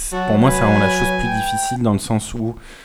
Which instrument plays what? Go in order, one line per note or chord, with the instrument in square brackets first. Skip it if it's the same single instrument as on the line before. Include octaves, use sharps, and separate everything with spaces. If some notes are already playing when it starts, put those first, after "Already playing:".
[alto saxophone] F#3 [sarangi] F#4 [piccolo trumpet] A5
[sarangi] B4 [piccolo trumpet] G#5
[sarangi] G5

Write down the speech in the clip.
pour moi, ça rend la chose plus difficile dans le sens où,